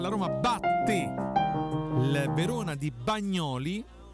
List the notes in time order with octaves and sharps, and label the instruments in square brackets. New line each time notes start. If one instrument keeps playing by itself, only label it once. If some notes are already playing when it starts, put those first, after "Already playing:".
Already playing: [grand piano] C3
C2
C2 D#5
C2
F3 F5
C3
C2
C2
D#2 G5
D#3
D#3
D#3
D#2
D#2
D#2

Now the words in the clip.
La Roma batte il Verona di Bagnoli